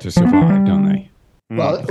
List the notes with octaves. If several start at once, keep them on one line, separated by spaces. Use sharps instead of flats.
F3
B3
D4
E3
G3